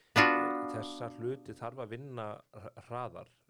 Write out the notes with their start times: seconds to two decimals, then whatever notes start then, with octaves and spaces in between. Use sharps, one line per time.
0.16 B3 D4 F4 F#4